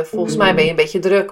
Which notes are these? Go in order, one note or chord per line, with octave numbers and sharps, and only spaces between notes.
A3
D#3
F#3